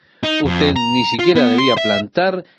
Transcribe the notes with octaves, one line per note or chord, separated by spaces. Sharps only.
D#4
F2
A#5
F4
B3
C6
E5